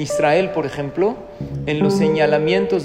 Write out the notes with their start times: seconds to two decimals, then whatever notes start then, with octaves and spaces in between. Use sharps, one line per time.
0.10 D5
1.40 C#2
1.81 G3
2.03 A#4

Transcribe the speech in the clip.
Israel, por ejemplo, en los señalamientos